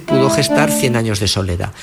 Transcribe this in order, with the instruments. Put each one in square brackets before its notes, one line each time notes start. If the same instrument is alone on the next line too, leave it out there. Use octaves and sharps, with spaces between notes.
[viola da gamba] G#3 [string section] E4
[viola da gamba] A3 [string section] D4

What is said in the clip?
pudo gestar Cien años de soledad.